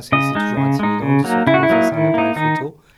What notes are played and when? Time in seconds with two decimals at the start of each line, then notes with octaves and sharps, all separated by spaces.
0.12 C#3 D#5
0.35 G#3 D#4
0.57 C#3
0.79 G#3 D#4
1.02 C#3
1.24 F#3 A#3 D#4
1.47 C#3 E4
1.54 F#4
1.63 E4
1.70 F#3 A#3 D#4
1.92 D#3
2.14 A#3 D#4
2.36 D#3 D#4